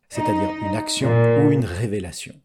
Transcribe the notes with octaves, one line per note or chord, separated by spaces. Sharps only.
D#4
A#2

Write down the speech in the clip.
C'est-à-dire une action ou une révélation.